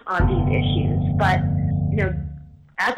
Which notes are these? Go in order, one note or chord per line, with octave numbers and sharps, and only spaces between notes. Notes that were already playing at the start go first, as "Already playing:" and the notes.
F1 D2 G2 B3